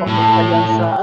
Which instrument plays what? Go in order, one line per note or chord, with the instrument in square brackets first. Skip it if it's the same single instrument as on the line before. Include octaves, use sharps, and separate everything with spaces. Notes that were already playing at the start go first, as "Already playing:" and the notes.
[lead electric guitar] A2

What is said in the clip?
papunta yan sa